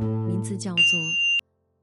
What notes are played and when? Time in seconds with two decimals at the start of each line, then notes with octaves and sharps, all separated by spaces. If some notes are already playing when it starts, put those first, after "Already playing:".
Already playing: A2
0.78 F7